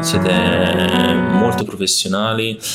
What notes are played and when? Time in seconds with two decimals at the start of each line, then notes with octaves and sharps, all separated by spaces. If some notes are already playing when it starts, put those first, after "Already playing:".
Already playing: E3
0.13 F#2
0.33 A#3
0.53 F#2
0.73 F#3
0.93 B3
1.13 B3
1.33 B3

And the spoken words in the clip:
Siete molto professionali